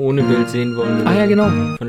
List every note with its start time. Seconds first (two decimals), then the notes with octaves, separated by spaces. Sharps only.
0.20 A#2 F3 A#3 F4 F6
0.81 A#2 G#3 D#4
1.41 G2 D#3 A#3 D#6